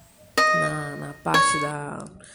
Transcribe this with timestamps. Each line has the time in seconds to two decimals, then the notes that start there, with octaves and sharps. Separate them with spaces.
0.38 D#5
1.34 C#5